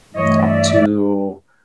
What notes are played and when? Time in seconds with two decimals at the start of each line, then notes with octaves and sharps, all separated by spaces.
0.15 G2 E3 A3 C#5 D#5
0.44 D5 E5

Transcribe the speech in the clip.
up to